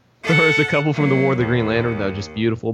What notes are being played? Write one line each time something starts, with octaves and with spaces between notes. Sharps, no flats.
A4 F#5
F#3 A#3
D#2